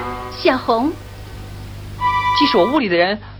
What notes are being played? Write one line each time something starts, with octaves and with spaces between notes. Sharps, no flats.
B5 D6